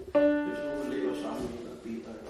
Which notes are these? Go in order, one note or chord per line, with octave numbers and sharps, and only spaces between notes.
D4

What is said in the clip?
Det er jo sådan, man lever sammen med en, der er bitter, ikke?